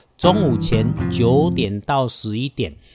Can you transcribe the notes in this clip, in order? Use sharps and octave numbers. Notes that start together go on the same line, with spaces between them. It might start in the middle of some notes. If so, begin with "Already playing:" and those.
G#1 G2 C#3 E3
C2 A2 D#3 G3
A1 F2 C3 F3